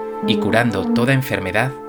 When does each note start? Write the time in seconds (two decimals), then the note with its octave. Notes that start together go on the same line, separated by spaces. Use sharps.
0.23 G#3
0.46 A#3
0.69 B3
0.85 A#3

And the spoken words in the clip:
y curando toda enfermedad